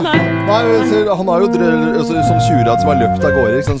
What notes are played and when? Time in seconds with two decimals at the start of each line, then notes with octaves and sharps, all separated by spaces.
0.13 A2 C3 E3 B6
1.25 A#3
2.15 G#1 A#2 F5
2.76 F#2
3.19 C5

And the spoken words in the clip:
Nei. Nei, Han har jo drøll, altså, sånn tjurad som har løpt av gårde. Liksom.